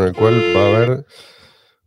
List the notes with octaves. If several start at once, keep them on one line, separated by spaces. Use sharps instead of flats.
F4 A4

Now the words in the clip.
en el cual va a haber.